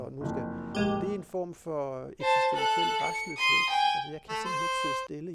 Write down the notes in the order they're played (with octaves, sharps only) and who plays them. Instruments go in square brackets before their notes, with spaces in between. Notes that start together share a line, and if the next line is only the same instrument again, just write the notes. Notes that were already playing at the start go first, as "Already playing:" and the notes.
[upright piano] F#1 F2
[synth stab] A#1 G#3 G4
[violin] C5 A5
A4 F#6
C#7
C6 D#6
G5 G#5
[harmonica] A3
C5